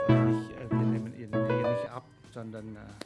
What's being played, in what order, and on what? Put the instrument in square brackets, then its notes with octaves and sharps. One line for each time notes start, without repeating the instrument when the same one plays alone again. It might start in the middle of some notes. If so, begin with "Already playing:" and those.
Already playing: [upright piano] C#5
[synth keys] B2 A3 E4
B2 A3 E4
[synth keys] B2 A3 E4 [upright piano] C#5
[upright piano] B4
D5